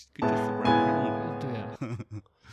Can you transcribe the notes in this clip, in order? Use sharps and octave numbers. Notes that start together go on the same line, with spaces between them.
A2 G#3 B3 E4 A5
A2 G#3 B3 E4 G#5